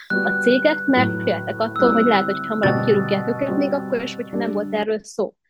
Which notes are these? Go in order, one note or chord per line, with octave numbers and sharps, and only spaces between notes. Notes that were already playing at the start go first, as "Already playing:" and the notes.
G3 B3 F#4 F#6
A2 F#3 B3
E6
G3 C4 E4 F#6
B2 G3 C4 F#4 A6
G3 C4 F#4
G3 D4 G4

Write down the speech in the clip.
a céget, mert féltek attól, hogy lehet, hogy hamarabb kirúgják őket, még akkor is, hogyha nem volt erről szó.